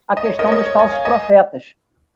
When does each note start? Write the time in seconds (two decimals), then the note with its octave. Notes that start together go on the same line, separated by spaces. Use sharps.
0.17 D#5
0.25 C#5
0.39 A#4 D#5
0.48 C#5
0.52 A#4 D#5
0.66 C#5
0.79 D#5 G#5
0.92 C#5 F5
1.05 D#5 G#5